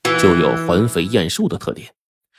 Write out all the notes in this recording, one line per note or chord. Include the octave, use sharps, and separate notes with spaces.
E3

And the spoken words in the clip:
就有环肥燕瘦的特点。